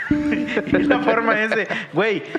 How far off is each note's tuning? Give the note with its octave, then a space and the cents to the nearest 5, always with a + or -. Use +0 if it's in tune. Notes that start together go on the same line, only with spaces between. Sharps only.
D4 +15
D4 -25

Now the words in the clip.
y la forma es de, güey,